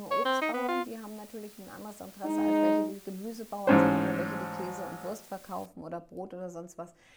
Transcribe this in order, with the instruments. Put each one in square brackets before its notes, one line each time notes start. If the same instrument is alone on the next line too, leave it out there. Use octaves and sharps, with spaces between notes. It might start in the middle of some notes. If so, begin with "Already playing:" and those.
[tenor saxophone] C#5
C4
D#4
B3
F4
[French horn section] G#3 D#4
[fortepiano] A1 G#2 C#4 C5